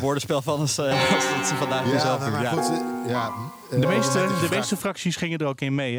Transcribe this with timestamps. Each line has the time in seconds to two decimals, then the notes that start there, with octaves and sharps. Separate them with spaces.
0.91 F#2 C3 C4
2.57 B3 F#4 A#4 F5 G5 G#5
3.14 B5 C6 D6
3.84 C#4 C5 C#5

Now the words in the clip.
woordenspel van als, eh, als dat ze vandaag Ja, zelf nou, doen. maar Ja. goed. eh, Ja, eh, De meeste, dat de meeste fracties gingen er ook in mee.